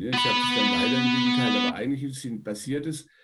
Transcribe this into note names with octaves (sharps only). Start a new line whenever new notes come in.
B3 B5